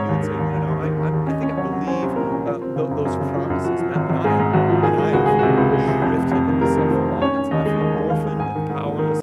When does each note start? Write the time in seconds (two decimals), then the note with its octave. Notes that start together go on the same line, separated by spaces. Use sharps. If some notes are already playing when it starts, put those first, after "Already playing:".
Already playing: G#2 C#5
0.09 D#2
0.23 D#3
0.39 D#2
0.53 D#2
0.68 D#2
0.83 D#3
0.98 D#2
1.13 D#2
1.27 C#4 D#5
1.43 C#4
1.57 F#3 C#5
1.72 F#3
1.87 C#4 C5
2.02 C2
2.16 A#2 A#4
2.32 C#4
2.46 F3
2.62 C4
2.76 C#3
2.91 F#2
3.05 F#2
3.20 C#3
3.35 F3
3.50 F#2
3.64 F3 F#4
3.80 F3
3.95 G#1
4.10 G#1
4.24 G#2 G#4
4.39 G#2
4.53 G#1 F#4
4.69 F3
4.83 D#3 G#4
4.98 G#3
5.13 C#2 F#4
5.26 G#3 G#4
5.39 C3 F#4
5.58 C#2
5.72 G#3
5.88 C3
6.02 F2
6.17 F1
6.32 F2
6.47 D#3
6.61 F1 A#4
6.77 D#3
6.91 F1 C5
7.06 D#3
7.22 C#4 C#5
7.36 C#4
7.51 D#2 D#5
7.66 G#3
7.81 D#3 D#5
7.95 D#2
8.10 D#2 F5
8.25 G#3
8.39 G#2 G#5
8.55 D#3
8.70 G#2
8.84 A#1
8.99 D#3 A#4